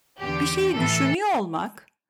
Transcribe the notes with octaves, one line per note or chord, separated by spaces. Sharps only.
E2 D3 G4
A2 E3 A4